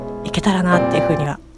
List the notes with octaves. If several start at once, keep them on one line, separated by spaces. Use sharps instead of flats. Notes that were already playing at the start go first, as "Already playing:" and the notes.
Already playing: B2 G#3 C#4 E4
A#2 G3 C4 D5
D5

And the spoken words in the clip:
行けたらなっていうふうには